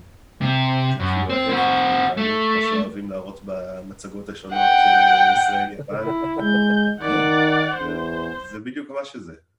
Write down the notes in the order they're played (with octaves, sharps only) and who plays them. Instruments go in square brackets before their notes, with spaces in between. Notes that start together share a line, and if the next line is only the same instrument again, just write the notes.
[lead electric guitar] C3
F#2
C4
C4 F#4
A3
[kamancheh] F#5 G5
[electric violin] E4
[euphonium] G#3 [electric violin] G6
[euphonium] D#3 [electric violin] D5 F#5
[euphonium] E2 [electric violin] C5